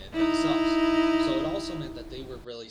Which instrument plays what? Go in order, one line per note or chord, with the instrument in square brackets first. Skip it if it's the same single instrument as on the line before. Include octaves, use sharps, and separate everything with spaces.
[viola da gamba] D#4 E4